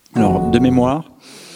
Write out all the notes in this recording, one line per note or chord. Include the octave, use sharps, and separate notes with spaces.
F#1 F2 D#3 G#3 F#4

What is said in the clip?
Alors, de mémoire,